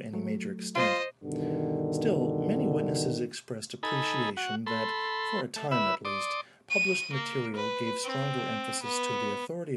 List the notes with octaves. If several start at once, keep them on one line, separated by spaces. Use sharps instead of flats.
F#3 A3
F4 C5 D#5
G2 B2 D3 D#3
D#4 A4 G#5 B5
F#4 F#5
A4 B5 C6
A3
E4 B4 E5 B5 E6
D5 C6 D6 D#6
D#7
A#3
B4
C4
B3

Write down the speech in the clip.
any major extent. Still, many witnesses expressed appreciation that, for a time at least, published material gave stronger emphasis to the authority